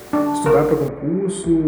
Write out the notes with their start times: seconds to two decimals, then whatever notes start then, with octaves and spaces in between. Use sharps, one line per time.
0.13 D4
0.46 A#4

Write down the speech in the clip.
estudar para concurso